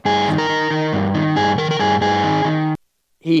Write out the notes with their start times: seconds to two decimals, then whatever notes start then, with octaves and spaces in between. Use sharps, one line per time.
0.05 G2 G#4
0.28 D#3
0.38 A#4
0.49 D#3
0.71 D#3
0.93 G2
1.14 D#3
1.36 G2 G#4
1.58 D#3 A#4
1.71 A#4
1.79 G2 G#4
2.01 G2 G#4
2.23 D#3
2.45 D#3